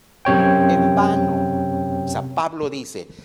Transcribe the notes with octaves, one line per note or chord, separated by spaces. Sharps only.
F#2 C3 C#5 G5